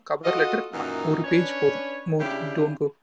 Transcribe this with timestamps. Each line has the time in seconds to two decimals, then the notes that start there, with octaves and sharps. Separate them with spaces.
0.24 F4 F#4 A4 D#5
0.73 F#2 A#2 D#3 E3 D#4
1.24 C#4 D4 B4 C#5
2.20 C#3 D4 E4 G4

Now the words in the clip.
கவர் லெட்டர் ஒரு பேஜ் போதும். More don't go